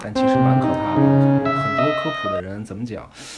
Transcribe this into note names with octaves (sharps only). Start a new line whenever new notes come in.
C4
C3
D#4
C#3
E5
D#5